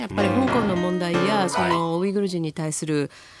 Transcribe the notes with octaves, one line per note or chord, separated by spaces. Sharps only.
B3 C#4 F4 G4 C5
F#1 B1 F2 A2 C3
D#4
C#3 F3 C4 D4 A4
B4 E5 F#5 A#5 B5
B5 C6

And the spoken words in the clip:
やっぱり香港の問題やそのウイグル人に対する、